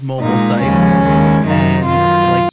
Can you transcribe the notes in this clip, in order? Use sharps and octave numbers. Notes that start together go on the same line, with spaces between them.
A#2 G#3 D#4
D#2 C#3 F3 G#3 C#4
D#2 D#3 G#3
F#2 D#3 F#3 D#4
F#2 D#3 F#3 F4